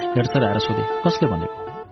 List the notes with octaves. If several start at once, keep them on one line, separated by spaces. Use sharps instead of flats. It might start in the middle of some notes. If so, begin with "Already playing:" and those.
Already playing: F4
A4